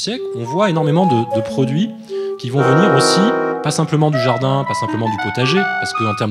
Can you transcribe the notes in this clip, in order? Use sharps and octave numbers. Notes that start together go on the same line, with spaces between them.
G4
A#5
B4
G#5
C#5
A3
G4
E3 C4 D#4 F#4 A#4
E5
G3
B5
D#4
A5
F#5
G4
F#5
D#6